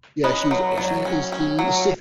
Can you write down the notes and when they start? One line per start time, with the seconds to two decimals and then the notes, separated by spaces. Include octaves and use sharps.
0.24 C#4 B4 D#5
0.51 F#3
0.78 F#3
1.05 C#4
1.32 C#4
1.59 F#3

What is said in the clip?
Yeah, she's Yeah, she yeah. is the Sith